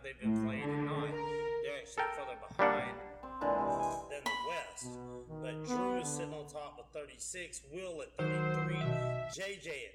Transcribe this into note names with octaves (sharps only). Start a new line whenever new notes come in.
A2
D3
A#4
A4 A#4 G5
G3 A#3 D4 F#5
C4
A#2 D3 E3 G#3
C3 C4
G#5
B5
B2
D#3
B3
D3
D#3 F#3 C5
B2 E5